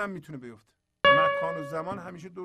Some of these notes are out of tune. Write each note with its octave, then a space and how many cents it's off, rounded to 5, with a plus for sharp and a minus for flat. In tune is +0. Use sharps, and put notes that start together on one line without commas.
C#5 +25